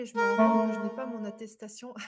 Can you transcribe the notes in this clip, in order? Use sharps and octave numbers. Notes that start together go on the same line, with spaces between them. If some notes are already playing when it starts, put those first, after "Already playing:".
A#4
A3